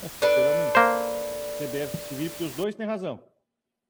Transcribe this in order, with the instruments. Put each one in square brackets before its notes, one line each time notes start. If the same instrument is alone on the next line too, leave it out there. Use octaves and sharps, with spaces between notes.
[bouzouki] D4 A4 B4
[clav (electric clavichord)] A#3 C5